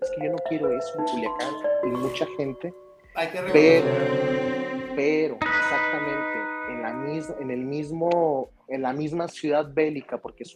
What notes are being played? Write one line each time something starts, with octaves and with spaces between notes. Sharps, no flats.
C5
F5
E5
B4
E5
D#4
C6
D#5
D5
F#4
C#6
D3 F#3 C4
D#4 B4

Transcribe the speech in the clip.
es que yo no quiero eso en Culiacán y mucha gente. Hay que reconocerlo. Pero, pero exactamente, en, la mis, en, el mismo, en la misma ciudad bélica, porque es